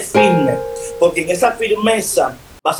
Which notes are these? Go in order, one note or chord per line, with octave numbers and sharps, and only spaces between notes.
A#4 C5 G#5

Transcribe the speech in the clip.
firme. Porque en esa firmeza vas